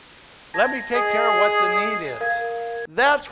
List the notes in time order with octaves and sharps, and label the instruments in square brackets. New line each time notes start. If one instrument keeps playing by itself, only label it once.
[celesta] A5 G#6 A#6
[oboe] G#4 [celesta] D#5
[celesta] A#4 F5 G#6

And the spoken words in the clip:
Let me take care of what the need is. That's